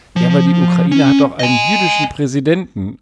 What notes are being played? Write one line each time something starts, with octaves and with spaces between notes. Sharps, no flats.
F3
C#4
D#5 G#5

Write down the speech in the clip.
ja, aber die Ukraine hat doch einen jüdischen Präsidenten.